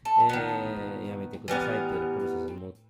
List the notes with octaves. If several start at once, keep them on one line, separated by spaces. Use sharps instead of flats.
A4
D#3 B3
E3 G3 B3 A#4